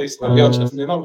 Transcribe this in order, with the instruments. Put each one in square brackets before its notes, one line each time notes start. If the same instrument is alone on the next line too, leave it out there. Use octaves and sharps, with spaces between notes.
[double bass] B2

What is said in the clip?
הישראליות שעשינו